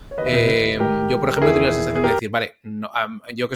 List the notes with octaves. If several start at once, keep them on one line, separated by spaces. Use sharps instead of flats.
C#5
D#2 D#3 B4 D#5
E5
B4 D#5
G#2 D#3 G4 A#4
A#4
E2 D#3 E4 G#4
G#4
G4 A#4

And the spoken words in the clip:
eh, yo, por ejemplo, he tenido la sensación de decir, vale, no, am, yo que